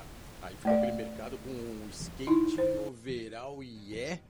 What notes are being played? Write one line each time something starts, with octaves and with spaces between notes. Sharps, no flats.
A3 D5 F5
D#4 E4
C5